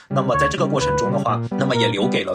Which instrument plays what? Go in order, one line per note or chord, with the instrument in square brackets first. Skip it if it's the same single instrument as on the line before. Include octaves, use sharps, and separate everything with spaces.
[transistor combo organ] C#3 G3
[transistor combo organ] D2 [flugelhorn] C#5
[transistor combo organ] C#3 G3
[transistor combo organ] D2 [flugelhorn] B4
[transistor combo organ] C#3 G3
A#2
G3 B3
[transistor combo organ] A#2 [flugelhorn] A#4
[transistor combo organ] G3 B3